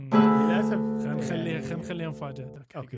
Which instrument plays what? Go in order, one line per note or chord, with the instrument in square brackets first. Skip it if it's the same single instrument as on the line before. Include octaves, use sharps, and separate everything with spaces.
[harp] D2 A3 G#4 B4 E6